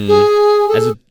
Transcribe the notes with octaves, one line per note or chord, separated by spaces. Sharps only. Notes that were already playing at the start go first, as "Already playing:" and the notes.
G#4
A4